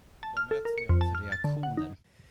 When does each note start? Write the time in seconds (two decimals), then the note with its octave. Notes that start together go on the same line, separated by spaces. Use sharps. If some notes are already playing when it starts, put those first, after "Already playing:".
0.23 A5
0.37 F6
0.51 A4
0.65 A#4
0.78 C#7
0.89 F2
1.01 A5
1.15 F6
1.32 A6
1.44 D3
1.63 F#5
1.77 D#4